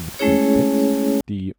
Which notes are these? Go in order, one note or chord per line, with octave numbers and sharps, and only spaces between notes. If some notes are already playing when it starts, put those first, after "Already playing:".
G#3 A3 C#4 E4 G#4 C#5